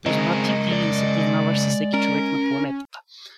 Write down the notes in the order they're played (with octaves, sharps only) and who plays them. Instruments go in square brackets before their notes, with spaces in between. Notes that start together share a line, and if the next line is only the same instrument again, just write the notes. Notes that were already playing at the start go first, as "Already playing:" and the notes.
[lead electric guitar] C#3 A#4 [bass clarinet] G#3 [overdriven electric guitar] C4 G#4 [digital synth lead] D#5
[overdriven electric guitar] D5
[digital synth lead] C#4 [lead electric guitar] A#4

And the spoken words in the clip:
познати ти се познаваш с всеки човек на планетата.